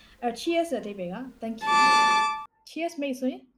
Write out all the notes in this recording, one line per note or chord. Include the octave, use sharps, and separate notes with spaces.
A5 D6